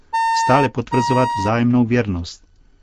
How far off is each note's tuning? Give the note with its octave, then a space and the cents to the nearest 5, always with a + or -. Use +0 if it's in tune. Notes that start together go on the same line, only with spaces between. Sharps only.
A#5 -45
A#5 +25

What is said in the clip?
Stále potvrzovat vzájemnou věrnost.